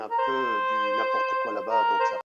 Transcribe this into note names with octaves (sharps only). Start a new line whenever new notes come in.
A#4
C5
A#4
C5